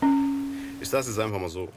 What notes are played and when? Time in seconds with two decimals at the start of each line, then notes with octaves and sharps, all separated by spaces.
0.02 C#4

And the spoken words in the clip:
ich sage es jetzt einfach mal so.